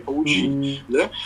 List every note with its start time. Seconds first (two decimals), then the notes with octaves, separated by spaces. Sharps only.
0.25 D3
0.34 F#2
0.44 C#3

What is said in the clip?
получить. Да?